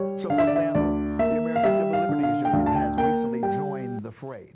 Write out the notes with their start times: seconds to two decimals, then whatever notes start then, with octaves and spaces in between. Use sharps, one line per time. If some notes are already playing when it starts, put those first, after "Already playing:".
Already playing: G3 C#5
0.30 D3 F5
0.38 E5
0.47 D5
0.56 E5
0.75 D2 D5
1.19 A#3 E5
1.56 F5
1.64 G3 E5
1.93 F5
2.09 D3
2.23 F5
2.45 G5
2.53 D2 F5
2.66 A5
2.76 G5
2.97 A#3 G5
3.43 G3 G5